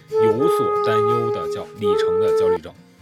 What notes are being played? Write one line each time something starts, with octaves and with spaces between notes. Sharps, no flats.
A4
G#4
G#4
A4